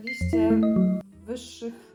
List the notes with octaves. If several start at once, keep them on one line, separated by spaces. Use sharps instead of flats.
C7
F2
E4
A3
D#5
F#3